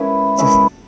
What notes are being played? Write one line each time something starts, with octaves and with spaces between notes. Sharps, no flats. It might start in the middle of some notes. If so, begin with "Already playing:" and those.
Already playing: G#3 C#4 E4 B4
G#3 C#4 E4 B4